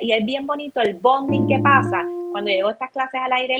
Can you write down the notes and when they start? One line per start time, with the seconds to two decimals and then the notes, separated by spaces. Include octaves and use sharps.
1.28 A2 G#3 D4 F4
1.85 F4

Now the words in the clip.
Y es bien bonito el bonding que pasa cuando llego a estas clases al aire